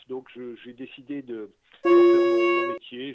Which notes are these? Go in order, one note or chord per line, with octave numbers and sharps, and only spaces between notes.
F4 C#5